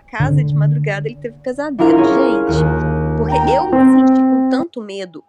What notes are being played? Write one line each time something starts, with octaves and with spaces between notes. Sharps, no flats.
D3
D4 E4 F4 A#4 F5
C#4 G#4 C#5
D#2 F#6
G5 A#5
C4